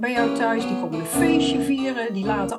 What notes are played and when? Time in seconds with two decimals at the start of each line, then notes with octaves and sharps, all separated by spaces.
0.16 E3 A#3 C#4 E4 G4 B4
0.58 F#3 G3 B3 G#4
0.92 E3 A3
1.13 C#2 F#2 B2 E3 D4 D6
1.78 D#4 G4
2.23 C#2 A#3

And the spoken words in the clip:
bij jou thuis, die komen een feestje vieren, die laten